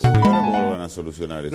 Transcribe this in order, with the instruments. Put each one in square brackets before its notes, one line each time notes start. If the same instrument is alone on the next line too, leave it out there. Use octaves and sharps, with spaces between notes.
[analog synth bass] B2 [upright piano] F#5
[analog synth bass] A2
[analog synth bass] G#3 [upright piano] B5
[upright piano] A5
G#5
F#5